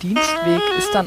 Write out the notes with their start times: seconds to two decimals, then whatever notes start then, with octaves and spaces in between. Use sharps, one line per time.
0.16 D#4
0.27 D#4
0.37 E4
0.57 G#4
0.72 F#4
0.86 G#4